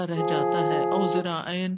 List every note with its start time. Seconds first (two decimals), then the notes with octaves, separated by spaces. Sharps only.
0.16 F3 G#4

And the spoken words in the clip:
رہ جاتا ہے۔ او ذرا